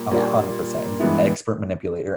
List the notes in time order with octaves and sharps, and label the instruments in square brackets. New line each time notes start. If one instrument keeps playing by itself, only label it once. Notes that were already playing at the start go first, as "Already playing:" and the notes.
Already playing: [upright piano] A#2 G3
A#2 G3 A#3 D4
G2 E3 G#3 B3 E4